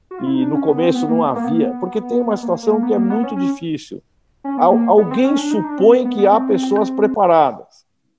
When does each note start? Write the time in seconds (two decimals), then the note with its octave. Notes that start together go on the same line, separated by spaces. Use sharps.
0.11 F#4
0.18 F4
0.26 E4
0.34 D#4
0.42 D4
0.55 C#4
0.68 B3
0.82 C4
0.95 B3
1.09 A#3
1.22 B3
1.36 A#3
1.44 B3
1.49 A#3
1.63 B3
2.43 A#3
2.63 A#3
2.83 B3
2.96 A#3
3.10 B3
3.23 C#4
3.36 C#4
4.44 C#4
4.57 B3
4.71 A#3
4.98 B3
5.11 C4
5.25 C#4
5.38 D4
5.51 D#4
5.64 D4
5.78 C4
6.05 B3
6.18 B3
6.31 C4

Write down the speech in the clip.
e no começo não havia, porque tem uma situação que é muito difícil alguém supõe que há pessoas preparadas